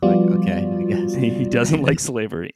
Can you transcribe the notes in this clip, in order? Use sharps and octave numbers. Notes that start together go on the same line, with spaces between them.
F3 G3 B3 F4 F#4 D5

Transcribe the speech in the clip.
I'm like, okay, I guess. He doesn't like slavery.